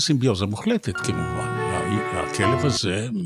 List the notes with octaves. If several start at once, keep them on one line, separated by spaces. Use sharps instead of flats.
A#2 D#3 F#4 F6
A4
D3 A4
F#2 B2 F4 E5 C6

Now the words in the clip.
סימביוזה מוחלטת כמובן. הכלב הזה